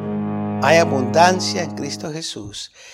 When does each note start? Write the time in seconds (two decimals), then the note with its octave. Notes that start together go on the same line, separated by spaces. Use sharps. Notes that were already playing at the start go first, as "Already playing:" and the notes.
Already playing: G#2 D#3 G#3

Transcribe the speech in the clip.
Hay abundancia en Cristo Jesús.